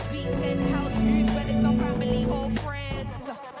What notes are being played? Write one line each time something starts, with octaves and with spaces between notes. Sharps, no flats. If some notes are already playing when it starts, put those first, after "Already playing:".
Already playing: C#5 E5
F#2 E3 B3
E2 B2 A3 D5 F#5
A2 E3 B3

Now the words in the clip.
suite, penthouse views where there's no family or friends.